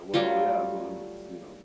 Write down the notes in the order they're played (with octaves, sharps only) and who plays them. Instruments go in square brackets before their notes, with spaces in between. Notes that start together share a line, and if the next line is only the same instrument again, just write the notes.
[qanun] F#3 G3 A3 F4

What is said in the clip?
Well, yeah. As long as you know,